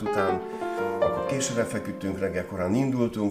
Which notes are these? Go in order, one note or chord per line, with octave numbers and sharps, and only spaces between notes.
G#4
G4
A3 F#4
A3
F4
G2 A#4
F3 D5
C5
C4 C#5
C4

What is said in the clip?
után, akkor későre feküdtünk, reggel korán indultunk,